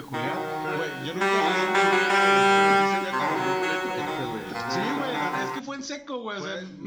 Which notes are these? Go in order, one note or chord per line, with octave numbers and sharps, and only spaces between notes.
D#3
F#3
D#3
F#3
G3
D#3
F#3
G3
F#3
G3
C3
D3
D#3
F#3
F#3
F#3
D3
D#3
A#2
C3
D3
D#3
D3
C3